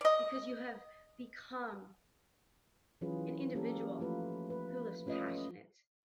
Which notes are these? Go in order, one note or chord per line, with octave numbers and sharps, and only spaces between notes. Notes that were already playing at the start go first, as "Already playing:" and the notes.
D5 D#5
E3 F#3 C#4 F4 G#4 B4
A#3 C#4 G4 A4 A#4
F3 A3 F4 B4
B4
A3 C#4 F4 B4 D#5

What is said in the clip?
because you have become an individual who lives passionate,